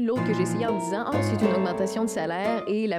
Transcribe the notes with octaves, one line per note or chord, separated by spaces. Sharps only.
A#2 E3 F3 D#4
E4 A#4
G#2 D#4 F4 C5 C#5
G3 A3 C4 A4 A#4 C#5
F4 D5 D#5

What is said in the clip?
L'autre que j'ai essayé en me disant, ah, c'est une augmentation de salaire et la